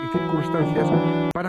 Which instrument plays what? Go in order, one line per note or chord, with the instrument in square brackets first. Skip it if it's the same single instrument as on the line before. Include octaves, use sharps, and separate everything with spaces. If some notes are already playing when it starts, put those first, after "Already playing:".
Already playing: [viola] E4
[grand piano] E3 F#3
[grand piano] D#3 F3 [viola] D4
[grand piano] D#3 F3
E3 F#3